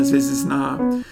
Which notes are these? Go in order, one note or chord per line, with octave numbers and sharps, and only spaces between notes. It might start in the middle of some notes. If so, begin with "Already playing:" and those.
Already playing: C#4
B3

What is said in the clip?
às vezes na,